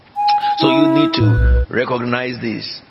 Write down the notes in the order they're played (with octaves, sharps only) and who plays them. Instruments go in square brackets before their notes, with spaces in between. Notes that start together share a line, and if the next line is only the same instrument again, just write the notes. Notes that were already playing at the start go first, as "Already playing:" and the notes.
[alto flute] G#5
G#5
E4
[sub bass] A2 [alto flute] B4
[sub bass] B1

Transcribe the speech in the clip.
So you need to recognize this.